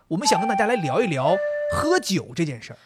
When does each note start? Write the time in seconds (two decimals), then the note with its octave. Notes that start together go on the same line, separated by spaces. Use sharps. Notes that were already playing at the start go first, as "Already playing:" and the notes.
0.24 A5
0.32 G5
1.17 E5
1.27 D5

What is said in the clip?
我们想跟大家来聊一聊喝酒这件事儿。